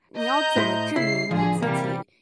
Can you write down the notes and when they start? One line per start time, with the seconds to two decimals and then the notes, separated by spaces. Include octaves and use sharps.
0.19 D#5 A#5 G6
0.56 A2 E4 C5
0.96 C#3 E4 C7
1.31 A1 D3 F3 G#4
1.62 C3 E3 G3 A#3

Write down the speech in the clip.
你要怎么证明你自己？